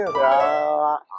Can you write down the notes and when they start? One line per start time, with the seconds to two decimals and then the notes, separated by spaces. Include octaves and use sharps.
0.06 D6
0.15 B5
0.23 F6
0.31 C#5
0.40 E5